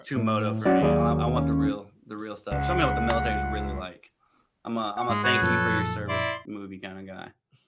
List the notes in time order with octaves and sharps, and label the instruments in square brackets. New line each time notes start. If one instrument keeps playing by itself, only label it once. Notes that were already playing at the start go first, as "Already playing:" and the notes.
[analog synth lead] A2
[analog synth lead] F#3 [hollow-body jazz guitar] C#4 F#4 D5
[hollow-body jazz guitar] D#2 G#4 D5
[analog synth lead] C#4
[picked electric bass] C#2 [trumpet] F#5
[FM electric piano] F#5 C#6
[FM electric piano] G#2 [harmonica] G#3
[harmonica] F#4 G#4 [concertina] B4 C#5
[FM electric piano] F#2 A#2 F3 [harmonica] A4
[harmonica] E4 D5 [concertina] C6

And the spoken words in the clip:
too moto for me. I, I, want the real, the real stuff. Show me what the military is really like. I'm a, I'm a thank you for your service movie kind of guy.